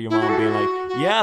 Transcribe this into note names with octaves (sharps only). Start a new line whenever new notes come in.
E4
F#4
A4
E4
F#4
F#4